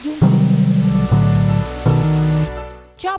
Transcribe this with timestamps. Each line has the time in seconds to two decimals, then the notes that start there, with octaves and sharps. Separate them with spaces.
0.22 C3 D#3 F#3 G3
1.11 A2 D3 F#3
1.86 B2 D#3
2.03 D#3